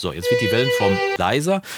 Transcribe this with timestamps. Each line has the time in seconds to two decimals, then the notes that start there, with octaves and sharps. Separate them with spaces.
0.23 B4
0.80 G4